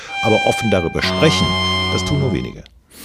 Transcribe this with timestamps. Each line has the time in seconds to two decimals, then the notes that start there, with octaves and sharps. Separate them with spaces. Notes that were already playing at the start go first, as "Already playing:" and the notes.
0.12 G5
1.03 F#2 C6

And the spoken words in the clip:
aber offen darüber sprechen, das tun nur wenige.